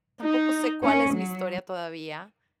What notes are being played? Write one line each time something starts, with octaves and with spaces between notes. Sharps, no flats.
D#4
C#4
F#3